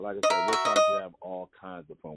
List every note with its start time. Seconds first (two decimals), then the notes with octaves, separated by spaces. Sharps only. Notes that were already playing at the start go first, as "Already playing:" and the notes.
0.23 D#5
0.30 A#4 E5
0.48 F#4 E5
0.65 D#5
0.76 D#5